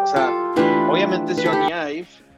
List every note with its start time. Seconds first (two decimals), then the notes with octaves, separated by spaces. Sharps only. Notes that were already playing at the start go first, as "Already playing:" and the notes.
Already playing: G3 G4
0.16 F4 A4
0.56 E3 A3 D4 F4 G4 B4
1.37 B4
1.46 A4
1.53 G4